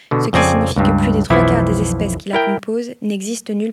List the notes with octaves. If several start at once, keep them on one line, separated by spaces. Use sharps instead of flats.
B2 D3
F2 C#3 C4 D5 G#5
C#2 G2
B1 F2 E3 F3 E4
E4 A#4 G5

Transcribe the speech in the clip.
ce qui signifie que plus des trois quarts des espèces qui la composent n'existent nulle